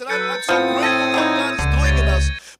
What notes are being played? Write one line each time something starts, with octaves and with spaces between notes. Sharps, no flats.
F#3 A4 B4 G6 A6 C#7
A2 F3 B3 C4 D#6
A4 G#6 A#6 D#7
D3 E3 D#4
C#2 D3
C3 C#5 C#6 A6 G7